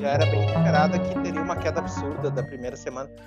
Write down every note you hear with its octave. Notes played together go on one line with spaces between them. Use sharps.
G#2
C#5
G#2
E5
E3
F#3 C#5
F#2
C#4
C#4
F#2
F#3
C#4
C#3